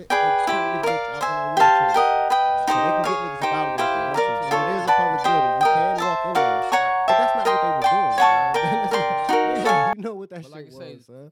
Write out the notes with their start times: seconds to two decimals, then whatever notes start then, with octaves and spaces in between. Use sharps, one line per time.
0.10 G#4 B4 D5 G5
0.47 E4 G4 C5
0.83 A#4 D5 F5
1.21 C5 E5 G#5
1.57 G4 C5 F5 A5
1.94 G4 A#4 D#5 F#5
2.30 B4 D#5 G5
2.67 D#4 G4 C5 D#5
3.04 G#4 C#5 F5
3.42 D#4 G4 C5
3.78 E4 G4 C5 F5
4.14 A#4 D5 F5 A#5
4.51 F4 A4 C#5
4.87 B4 D5 F#5 A5
5.24 G4 C5 D#5 G5
5.61 A#4 D#5 G5
5.98 C5 E5 A5
6.35 F#4 A#4 D5 F5
6.72 C#5 F#5 A#5 C#6
7.08 G4 C5 E5 A5
7.45 A#4 D#5 G5 C6
7.82 D5 G5 C6
8.18 C#5 F#5 A5 C#6
8.54 A#4 D5 G5
8.91 A#4 D5 G5 C6
9.29 D#4 F#4 A#4
9.65 A4 C#5 F5 G#5